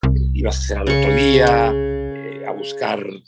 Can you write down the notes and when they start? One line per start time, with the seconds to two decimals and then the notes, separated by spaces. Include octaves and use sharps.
0.03 C2
0.87 C#3 C#6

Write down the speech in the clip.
ibas a hacer al otro día, eh, a buscar